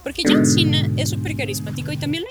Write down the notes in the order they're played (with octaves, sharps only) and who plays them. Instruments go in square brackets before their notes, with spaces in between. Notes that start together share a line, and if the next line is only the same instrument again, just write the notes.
[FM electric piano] G#2 B2 D3